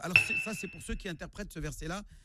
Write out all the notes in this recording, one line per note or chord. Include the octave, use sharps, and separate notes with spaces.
E7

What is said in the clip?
Alors ça, c'est pour ceux qui interprètent ce verset-là